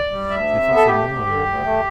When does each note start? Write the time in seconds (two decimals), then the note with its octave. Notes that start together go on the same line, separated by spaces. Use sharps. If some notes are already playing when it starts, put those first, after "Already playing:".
Already playing: D5
0.11 G3
0.30 D2 E5
0.50 C3
0.68 B3
0.76 A4
0.87 A3 G4
1.07 D2
1.26 D3
1.45 D2
1.64 A3